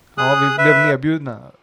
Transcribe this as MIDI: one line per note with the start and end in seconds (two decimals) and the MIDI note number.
0.18 0.56 68
0.18 0.56 87
0.18 0.56 90
0.58 0.91 71
0.58 0.91 76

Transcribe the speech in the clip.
Ja, vi blev nedbjudna.